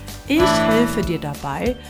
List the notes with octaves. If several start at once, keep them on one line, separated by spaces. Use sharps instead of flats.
A2 E3 D4 E4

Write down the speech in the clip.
Ich helfe dir dabei,